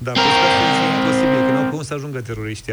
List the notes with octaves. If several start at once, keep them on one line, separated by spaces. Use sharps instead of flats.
C4 A#4